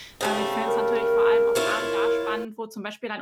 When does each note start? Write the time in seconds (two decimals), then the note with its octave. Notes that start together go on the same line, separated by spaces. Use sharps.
0.21 C#3 G3 A3
0.67 A#4
1.55 E4 F4 C#5